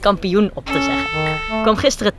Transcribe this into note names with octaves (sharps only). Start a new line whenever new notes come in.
C#4 A4
D#3
A3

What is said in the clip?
kampioen op te zeggen. Ik kwam gisteren